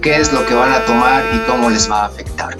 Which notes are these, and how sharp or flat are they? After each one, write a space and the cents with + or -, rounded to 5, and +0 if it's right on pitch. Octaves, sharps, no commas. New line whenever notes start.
A3 +35